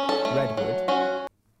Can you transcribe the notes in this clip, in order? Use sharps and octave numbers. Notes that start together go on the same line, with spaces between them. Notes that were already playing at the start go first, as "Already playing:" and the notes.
Already playing: C#4
A4
A3
F#3
C#4 F#4